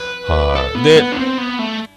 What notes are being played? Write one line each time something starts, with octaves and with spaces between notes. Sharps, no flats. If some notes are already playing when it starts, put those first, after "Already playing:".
Already playing: B4
A4
B3
B3
D4
C4
B3
A3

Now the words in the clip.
はい。で、